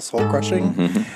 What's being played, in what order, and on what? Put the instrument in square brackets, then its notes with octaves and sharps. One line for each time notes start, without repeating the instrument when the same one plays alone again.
[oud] G#2 A4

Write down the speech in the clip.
soul crushing. Mm-hmm.